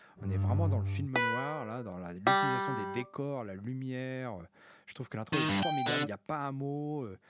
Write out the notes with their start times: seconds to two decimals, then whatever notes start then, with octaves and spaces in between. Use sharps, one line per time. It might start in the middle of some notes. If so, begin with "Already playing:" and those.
0.18 G2
1.16 B4
2.27 G3
5.33 D#3
5.49 G2
5.63 G5
5.87 D3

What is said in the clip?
on est vraiment dans le film noir, là, dans l'utilisation des décors, la lumière. je trouve que l'intro est formidable. Il n'y a pas un mot.